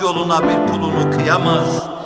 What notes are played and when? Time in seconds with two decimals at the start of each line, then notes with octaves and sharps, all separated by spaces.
0.16 F3
0.40 A3 D4 F4 B4
0.66 G2
0.92 D3 G3 B3
1.18 C3
1.42 E3 B3